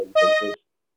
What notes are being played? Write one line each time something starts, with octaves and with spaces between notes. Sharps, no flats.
D#5